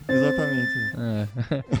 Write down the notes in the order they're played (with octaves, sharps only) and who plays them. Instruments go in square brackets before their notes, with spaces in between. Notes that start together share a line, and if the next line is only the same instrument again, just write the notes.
[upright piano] C4 [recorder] A6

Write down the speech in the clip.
Exatamente. É.